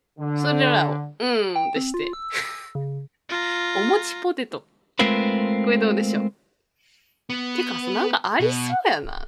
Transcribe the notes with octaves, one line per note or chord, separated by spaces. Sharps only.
D3
G5
C4
F4
E6
C#3
F4 A#5
G#3 A3 C4 F4 A#4 B4
B3
B2